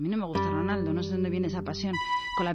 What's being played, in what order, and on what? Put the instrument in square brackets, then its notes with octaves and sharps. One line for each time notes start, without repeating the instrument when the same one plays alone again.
[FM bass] F#2 [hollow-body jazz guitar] G3
[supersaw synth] B5